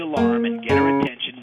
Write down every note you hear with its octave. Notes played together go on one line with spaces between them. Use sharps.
A#3
C#3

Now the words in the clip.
alarm and get our attention